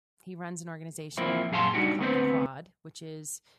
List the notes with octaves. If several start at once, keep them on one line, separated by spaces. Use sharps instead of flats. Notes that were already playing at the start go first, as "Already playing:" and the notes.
F3 A#3 C4 E4
F#2 A#2 G#4 F5 A5 C6
G3 D4 D#4 F#4 G4
D2 B3 C4 B4 C5